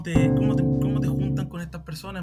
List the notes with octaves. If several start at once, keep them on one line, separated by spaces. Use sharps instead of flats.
C#2 A#2 D3 C4